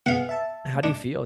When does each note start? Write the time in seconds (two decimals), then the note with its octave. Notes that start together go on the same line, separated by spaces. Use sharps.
0.06 B3 G#4 F5 F#5
0.29 E5 A5
0.83 D4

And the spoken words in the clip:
How do you feel?